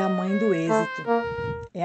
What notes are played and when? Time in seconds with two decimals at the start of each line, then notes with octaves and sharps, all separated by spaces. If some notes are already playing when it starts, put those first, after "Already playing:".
Already playing: D#5
0.31 C#5
0.69 A3 C5
1.08 A#3 A#4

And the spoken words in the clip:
a mãe do êxito, é